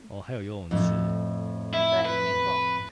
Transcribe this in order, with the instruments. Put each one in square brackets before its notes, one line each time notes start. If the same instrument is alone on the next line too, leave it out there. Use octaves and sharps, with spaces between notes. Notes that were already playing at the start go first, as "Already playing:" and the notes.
[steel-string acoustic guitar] F2 A2
[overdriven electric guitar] E4
B4